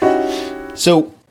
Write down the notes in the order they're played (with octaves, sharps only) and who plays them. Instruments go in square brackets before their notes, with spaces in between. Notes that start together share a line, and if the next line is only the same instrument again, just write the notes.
[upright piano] C#4 D#4 E4 F#4 G4